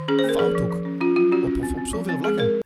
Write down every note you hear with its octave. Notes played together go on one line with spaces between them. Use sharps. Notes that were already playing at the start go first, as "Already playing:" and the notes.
Already playing: D#3
C#4 G#4
C5
A#3
A#4
F3 G#4
F3
F3
C#4
C#4 F4
F#3 F4
C#4 F#4
C#4
C4
C4
F3
C4
G#3 G#4
G#3 A#4